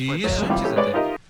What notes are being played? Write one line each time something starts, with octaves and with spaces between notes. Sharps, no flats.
F#3
F#2 G#3
G#1 C3 E3 G3 F4 B5
C#4 E4 G4 A4
G#3 B4 C#5 D5
D#4 F4 G4 A#4 D#5 E5